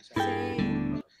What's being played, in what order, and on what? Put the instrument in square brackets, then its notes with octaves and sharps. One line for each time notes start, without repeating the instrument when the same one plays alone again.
[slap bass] G2 [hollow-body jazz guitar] E4 A4 G5 [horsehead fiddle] G#4
[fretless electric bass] D#1 G3 B3 [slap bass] D3 [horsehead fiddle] A3 D4